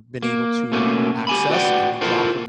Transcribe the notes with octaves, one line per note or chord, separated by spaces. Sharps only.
A#3
B2 A3 A#3 C#4
G4 G#5 B5
F#4 B4 D5 D#5 F#5 G5
E4 F4 A4 A#4 C5